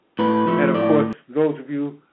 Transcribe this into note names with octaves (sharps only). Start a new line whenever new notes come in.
A2 B4
F3 A3
A2 D5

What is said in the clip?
And of course, those of you